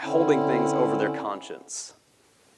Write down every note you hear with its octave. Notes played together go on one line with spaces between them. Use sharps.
D3 C4 C#4 E4